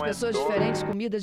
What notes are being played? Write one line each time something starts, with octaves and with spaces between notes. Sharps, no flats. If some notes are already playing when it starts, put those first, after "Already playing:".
Already playing: F#1 F2 C#3
G#4
G#4
A1 G2 D#3 F#4